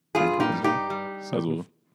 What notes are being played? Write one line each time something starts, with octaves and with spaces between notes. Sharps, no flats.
G2 F4 G#4
D#4 G4
G3
D#4 G4
G3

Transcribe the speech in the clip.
denke ich Mhm. Also, nicht. ist halt Also.